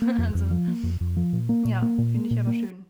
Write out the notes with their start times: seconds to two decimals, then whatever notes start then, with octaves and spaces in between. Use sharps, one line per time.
0.02 A#3
0.18 F2
0.35 F2
0.51 F3
0.68 A#3
0.83 F2
1.01 F2
1.17 F3
1.33 A#2
1.49 A#3
1.65 A#2
1.82 A#3
1.98 A#2
2.14 A#3
2.31 A#2
2.47 A#3